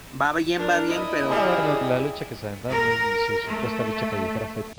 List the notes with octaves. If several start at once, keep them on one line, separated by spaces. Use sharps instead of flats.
D4 A#4
E4 D#5
C#3 G3 G#4
A#4
A3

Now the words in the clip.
va bien, va bien, pero... Ah, bueno, la lucha que se aventaron, su supuesta lucha callejera fue